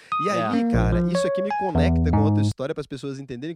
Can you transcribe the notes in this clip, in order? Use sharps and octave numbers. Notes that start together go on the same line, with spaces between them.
D#6
A#3
A#1
F3
C#5
G#5
E2
G#2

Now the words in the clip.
E É. aí, cara, isso aqui me conecta com outra história para as pessoas entenderem.